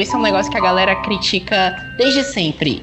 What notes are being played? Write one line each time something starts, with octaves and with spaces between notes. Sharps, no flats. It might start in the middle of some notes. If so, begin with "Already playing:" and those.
D4 A5 B5
E5 A5 A#5 C6 D6 D#6
G6 F7
C#5 F#6 A#6